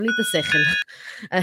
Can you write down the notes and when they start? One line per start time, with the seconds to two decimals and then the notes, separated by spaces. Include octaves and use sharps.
0.08 F#6
0.52 F#6 G#6 A6 D#7 F7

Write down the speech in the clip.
לי את השכל.